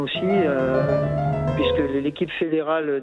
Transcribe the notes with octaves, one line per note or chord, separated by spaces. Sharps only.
F3 E5
F5
F3
E5
D2 C5
D5
D2
D5
D2 E5
F5
E1
E5
E1 C5
B4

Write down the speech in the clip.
aussi, euh, puisque l'équipe fédérale